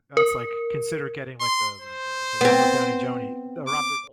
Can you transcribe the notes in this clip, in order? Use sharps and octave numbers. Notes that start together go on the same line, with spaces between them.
A#4
C6
C5
B3 C4
D6